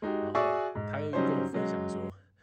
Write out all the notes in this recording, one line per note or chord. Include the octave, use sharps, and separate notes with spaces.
G#3 D#4 F#4 G4
F#4 G#4 D5 E5 G#5 C#6
G#2
C#3 F#3 G3 C#4 D#4 C5
C#3 F#3 G#3